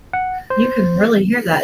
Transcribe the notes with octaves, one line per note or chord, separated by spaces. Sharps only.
F#5
C5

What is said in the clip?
You can really hear that.